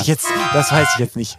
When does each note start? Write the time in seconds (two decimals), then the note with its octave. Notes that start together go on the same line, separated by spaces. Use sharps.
0.24 E4 F4 D#5 E5 C#6
0.40 F5 G5 D#6 E6 G6
0.68 F5 F#5 C6